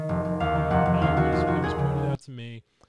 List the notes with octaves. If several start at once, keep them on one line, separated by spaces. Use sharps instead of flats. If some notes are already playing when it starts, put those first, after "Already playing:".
Already playing: D#3
F1
F1
D#2 F5
D#3
F1 F#5
F1
D#2 F5
D#3 F#4
F1 F4
F1 F#4
D#2 G#4
C#3